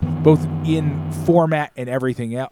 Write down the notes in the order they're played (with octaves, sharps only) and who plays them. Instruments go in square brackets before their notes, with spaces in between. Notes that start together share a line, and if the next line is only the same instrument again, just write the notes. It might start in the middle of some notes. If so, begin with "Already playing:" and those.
[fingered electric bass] F#2 D#3 E3 B3